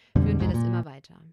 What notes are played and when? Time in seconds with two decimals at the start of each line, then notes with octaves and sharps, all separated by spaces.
0.16 F2 B2 D3 G3
0.39 C2 F2 G#2
0.54 A#2